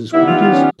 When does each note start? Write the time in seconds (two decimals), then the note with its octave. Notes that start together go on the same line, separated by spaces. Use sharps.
0.13 D#3 G3 B3 E4
0.25 F4
0.39 F4
0.52 C#4